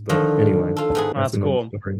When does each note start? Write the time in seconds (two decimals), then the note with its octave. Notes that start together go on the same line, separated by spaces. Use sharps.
0.09 D3 D#3 F3
0.76 F4 A4
0.95 G#2 B3 G#4